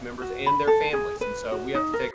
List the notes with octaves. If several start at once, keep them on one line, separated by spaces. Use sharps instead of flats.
F#4
B5
A4
G#4
B4
F#4
D#4
A#4